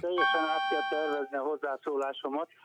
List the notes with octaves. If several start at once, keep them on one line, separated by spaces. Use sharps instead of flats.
G5 C#6 G6